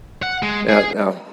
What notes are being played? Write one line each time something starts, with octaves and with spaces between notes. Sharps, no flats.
F#5
G#3
G#4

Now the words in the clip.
Now, now,